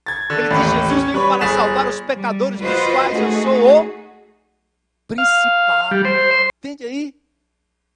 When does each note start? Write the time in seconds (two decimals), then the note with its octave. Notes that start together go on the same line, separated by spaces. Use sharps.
0.06 G#6 A6
0.30 D3
0.51 A1 D#2 A2
0.90 C#4
1.14 G3 B4 C#5 B5 C#6
1.41 G1 G#4 A6 B6 E7
2.16 G3
2.59 F4 F#4 B4 C5 D#5
3.12 A3 D#4 F#4 G#4
5.18 F5
5.91 G3
6.05 C5
6.31 C6